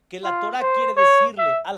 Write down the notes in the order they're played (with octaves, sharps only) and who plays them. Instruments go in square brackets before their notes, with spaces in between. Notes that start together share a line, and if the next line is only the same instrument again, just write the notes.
[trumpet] F4
C5
C#5
E5